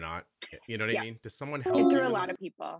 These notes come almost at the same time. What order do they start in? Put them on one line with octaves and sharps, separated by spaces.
F#4 E5 C#4 F4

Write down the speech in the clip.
not. You know what Yeah. I mean? Does someone help? It threw a lot the- of people.